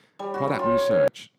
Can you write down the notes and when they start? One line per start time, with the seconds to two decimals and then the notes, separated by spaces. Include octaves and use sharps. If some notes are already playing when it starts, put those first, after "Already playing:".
0.19 G3
0.34 F#4
0.48 F#2
0.59 F4
0.78 C#5
0.91 G2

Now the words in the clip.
product research